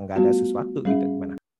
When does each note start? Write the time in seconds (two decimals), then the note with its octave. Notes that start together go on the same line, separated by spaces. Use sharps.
0.16 G3 A3 B3 F4 F#4
0.85 G3 C#4 G#4 E5